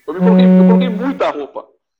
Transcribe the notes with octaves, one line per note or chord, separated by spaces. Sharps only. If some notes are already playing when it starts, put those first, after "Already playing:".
F#3